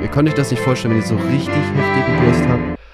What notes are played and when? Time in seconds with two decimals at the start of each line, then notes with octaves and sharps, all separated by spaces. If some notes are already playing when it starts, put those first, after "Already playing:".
Already playing: D2 D3
0.25 A2 E3 G3 A4 C5
0.56 A4 C5
0.86 G2 F3 B4 D5
1.16 C4 E4
1.46 G2 D3 G3 D4 F4
1.76 E4 G4
2.07 E2 D3 F3